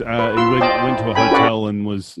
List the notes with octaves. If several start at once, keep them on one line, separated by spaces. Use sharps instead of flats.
B4
F4 C6 E6
C5 D5 D#5 G5 A5
E4
C#4 A4 G5 G#5 B5
E4 F#4 A4 B4 D5 F#5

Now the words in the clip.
Uh, he went went to a hotel and was.